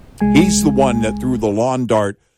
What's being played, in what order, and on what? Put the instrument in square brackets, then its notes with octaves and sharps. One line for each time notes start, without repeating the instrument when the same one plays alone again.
[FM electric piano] C2 G#3 G#5